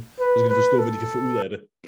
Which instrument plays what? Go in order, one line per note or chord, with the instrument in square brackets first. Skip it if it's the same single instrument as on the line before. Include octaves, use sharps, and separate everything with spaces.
[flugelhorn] B4
B4
A4